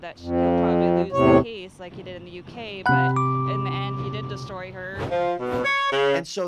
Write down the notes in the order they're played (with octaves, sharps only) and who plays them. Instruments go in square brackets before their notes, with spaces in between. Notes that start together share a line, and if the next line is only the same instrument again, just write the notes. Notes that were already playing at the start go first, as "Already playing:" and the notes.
[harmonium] F2
E2 A2 C3 C#5
[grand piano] C3 B5 [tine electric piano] F#5 F#6
[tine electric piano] D6
[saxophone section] F3
B2
C#5
C#3